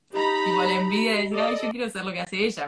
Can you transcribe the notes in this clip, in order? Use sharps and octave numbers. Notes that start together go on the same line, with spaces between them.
D#4 G4 A#5 B5
A4 D5 D#5